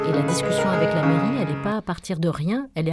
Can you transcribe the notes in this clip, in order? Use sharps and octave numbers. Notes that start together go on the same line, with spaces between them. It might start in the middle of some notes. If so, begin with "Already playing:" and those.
Already playing: C#3 G#3 G#4 A4
C#3
B4
G#3
A#4
G#3
C#3